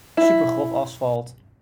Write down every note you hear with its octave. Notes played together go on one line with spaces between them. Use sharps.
E4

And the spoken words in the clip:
Super grof asfalt.